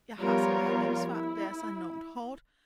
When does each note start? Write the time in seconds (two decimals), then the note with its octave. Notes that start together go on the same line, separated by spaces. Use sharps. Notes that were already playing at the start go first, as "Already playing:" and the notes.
0.20 F3 G3 B3 F4 A#4 C#5
1.11 E4